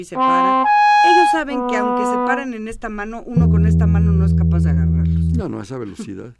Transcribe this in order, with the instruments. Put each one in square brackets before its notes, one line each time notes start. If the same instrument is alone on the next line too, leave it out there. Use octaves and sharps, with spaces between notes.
[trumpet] C4
G#5
B3
[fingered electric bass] E2 E3